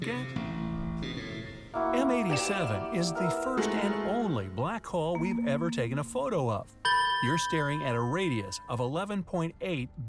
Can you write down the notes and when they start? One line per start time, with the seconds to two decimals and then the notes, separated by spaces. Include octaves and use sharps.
0.02 C3
0.36 A1
1.02 B2
1.17 A2
1.74 A#3 E4 F#4
2.30 G4 D5 E7
3.15 A#4 B4 E5
3.57 G#3 A3 F#4
5.15 A#3
6.85 B5 G6 A6 G7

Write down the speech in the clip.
get? M87 is the first and only black hole we've ever taken a photo of. You're staring at a radius of 11.8